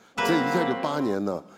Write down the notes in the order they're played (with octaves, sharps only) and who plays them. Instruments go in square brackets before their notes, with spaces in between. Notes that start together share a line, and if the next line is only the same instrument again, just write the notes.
[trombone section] F#3 A#3 [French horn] C4 [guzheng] B4 E5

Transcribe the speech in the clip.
这一下就八年了。